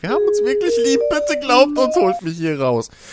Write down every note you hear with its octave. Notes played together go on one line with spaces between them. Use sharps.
G#4
A#4
D5
D4
D#5
F5